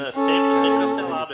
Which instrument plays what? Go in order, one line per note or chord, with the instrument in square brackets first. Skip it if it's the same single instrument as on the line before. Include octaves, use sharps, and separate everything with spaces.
[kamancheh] C#4 A4